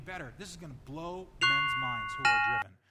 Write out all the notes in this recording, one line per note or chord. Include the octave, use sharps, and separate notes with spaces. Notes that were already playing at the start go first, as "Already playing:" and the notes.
C#6 F#6 C7 F7
G#5 F6 A#6 D#7 E7 F#7